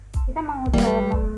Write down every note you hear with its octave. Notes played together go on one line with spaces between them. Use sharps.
G3 A#3
B4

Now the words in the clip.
Kita mau uh,